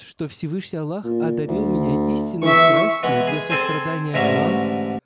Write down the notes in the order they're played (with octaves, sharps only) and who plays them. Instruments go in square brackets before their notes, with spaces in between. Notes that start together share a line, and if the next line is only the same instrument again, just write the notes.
[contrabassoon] A#2
D2
[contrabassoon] E3 [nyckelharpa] E5 C#6
[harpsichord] E3 G#3 B3
G#4
C4 G#4 A4 C5 G#5
A1 G#2 D3 E5 A#5 C#6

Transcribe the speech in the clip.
что Всевышний Аллах одарил меня истинной страстью для сострадания к вам,